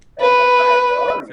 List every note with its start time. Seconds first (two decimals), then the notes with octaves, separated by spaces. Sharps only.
0.21 B4